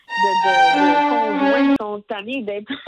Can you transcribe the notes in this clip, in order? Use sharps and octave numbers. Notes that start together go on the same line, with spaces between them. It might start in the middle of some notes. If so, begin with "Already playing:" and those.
A#5
G5
D4
C#4